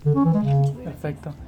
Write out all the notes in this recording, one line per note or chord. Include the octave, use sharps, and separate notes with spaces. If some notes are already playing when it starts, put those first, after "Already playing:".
D3
C#4
E3
G#3
C#3